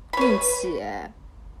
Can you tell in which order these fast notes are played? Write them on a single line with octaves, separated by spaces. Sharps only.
B5 C#5 B4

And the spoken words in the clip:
运气，